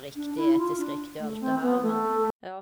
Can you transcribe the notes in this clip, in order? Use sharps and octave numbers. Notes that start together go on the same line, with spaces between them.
D4
E4
F4
D4
A3
C4
B3
A3